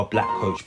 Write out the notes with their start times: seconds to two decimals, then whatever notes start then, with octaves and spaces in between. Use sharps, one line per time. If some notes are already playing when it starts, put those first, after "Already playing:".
0.14 A#3 A#5
0.22 C6
0.29 F#3 A#5
0.41 C6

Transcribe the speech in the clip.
a black coach